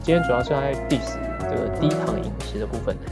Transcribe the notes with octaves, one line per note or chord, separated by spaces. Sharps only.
F5
A#4 E5
F#2 F#3
E3 F#3 D5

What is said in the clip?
今天主要是在 diss 这个低糖饮食的部分。